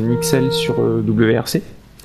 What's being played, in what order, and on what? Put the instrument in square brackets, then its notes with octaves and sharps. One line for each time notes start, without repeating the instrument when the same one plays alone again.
[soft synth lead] E3 [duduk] A#4